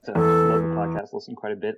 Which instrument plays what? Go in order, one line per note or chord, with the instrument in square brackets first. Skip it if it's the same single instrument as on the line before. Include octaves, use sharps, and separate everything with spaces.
[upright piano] E2 E3 [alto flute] A4